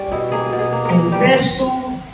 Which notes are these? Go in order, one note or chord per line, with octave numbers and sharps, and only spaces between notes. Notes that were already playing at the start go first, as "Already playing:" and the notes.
Already playing: G3 C#4
B2 E4
A#3 G#4
B2
G#4
A#3
A#4
A#3
G3 G4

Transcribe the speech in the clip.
el verso,